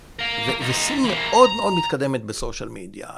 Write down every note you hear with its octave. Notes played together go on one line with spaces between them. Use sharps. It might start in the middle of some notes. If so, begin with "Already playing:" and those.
A#4 F5
F2 D#4
E3 A#3
A#5